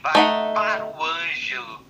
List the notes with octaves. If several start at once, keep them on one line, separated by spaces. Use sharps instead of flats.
A3 D#4 F#5